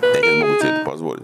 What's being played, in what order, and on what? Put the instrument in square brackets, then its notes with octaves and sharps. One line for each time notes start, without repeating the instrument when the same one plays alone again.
[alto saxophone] B4
A#4
G#4
D#4